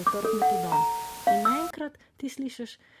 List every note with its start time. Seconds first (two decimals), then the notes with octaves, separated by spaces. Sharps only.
0.07 D6
0.25 A4
0.42 F#5
0.72 A#5
1.27 F5
1.45 E6